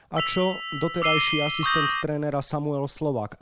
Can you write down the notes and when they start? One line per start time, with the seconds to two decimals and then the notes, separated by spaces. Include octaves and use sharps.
0.17 E6 B6 F7
1.02 D6 E6 C7 D#7 G7
1.63 C#6 D#6 G6 A#6